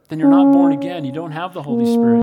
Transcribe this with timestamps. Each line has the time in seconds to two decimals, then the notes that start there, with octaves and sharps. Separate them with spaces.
0.24 C#4
1.71 A#3